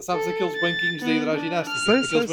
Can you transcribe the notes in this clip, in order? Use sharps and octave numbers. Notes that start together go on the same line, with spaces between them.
A4
A6
B3
D4
F6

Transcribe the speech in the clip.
sabes aqueles banquinhos da hidroginástica? Sei, aqueles sei,